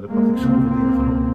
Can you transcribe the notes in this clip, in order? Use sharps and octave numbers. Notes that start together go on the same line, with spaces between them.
G#3 A#3
C#2 C3 A#3 C4
A#3 C4
C#2 B2